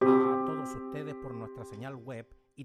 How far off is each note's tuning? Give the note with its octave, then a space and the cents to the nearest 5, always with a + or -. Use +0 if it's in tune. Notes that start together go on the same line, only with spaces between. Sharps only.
C4 +0 G4 +10